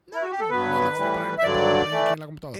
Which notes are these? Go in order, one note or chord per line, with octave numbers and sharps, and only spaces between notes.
E4
F#4
G4
A4
G2 F#3 B3 B4
A2 E3 G3
E5
G2 D3 F#3 D5
E3 A3